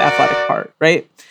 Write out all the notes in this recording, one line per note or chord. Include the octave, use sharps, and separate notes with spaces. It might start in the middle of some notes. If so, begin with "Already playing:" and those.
Already playing: F#4 A#4 D5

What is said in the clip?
athletic part, right?